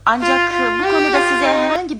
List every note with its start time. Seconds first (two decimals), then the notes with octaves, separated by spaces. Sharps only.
0.22 F4
0.53 F4
0.84 G4
1.14 F4
1.46 D#4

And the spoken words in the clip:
Ancak bu konuda size herhangi